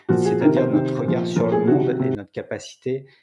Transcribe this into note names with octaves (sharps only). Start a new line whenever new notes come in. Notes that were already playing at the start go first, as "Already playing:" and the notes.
A#2 F3 F#4
G#4
C3 D#3 A#4
C5
C3 D#3
A#2 F3
A#2 F3 A#4
G#4
C3 D#3 F#4
C3